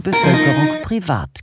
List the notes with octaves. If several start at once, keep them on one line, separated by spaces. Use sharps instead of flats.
A#4
F3
D#4